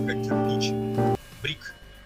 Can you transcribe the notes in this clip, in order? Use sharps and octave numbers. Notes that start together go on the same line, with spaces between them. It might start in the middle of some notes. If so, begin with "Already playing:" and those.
Already playing: A#2 A3 D4 G4
A#2 A3 D4 G4
A#2 A3 D4 G4